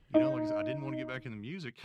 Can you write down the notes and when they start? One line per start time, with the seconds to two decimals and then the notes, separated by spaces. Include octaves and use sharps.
0.14 D#4